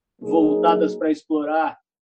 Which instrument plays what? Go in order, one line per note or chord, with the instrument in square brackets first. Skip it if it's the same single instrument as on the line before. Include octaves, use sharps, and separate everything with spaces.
[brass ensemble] F#3 A#3 D#4 G#4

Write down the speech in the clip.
voltadas para explorar